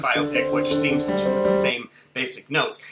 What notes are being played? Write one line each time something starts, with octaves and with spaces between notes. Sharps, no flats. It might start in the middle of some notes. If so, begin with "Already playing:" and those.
D3
C4
D3
D3
D3
G3
C4
G3